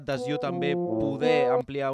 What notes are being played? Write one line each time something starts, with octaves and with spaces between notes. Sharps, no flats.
B3
F3
A2
B3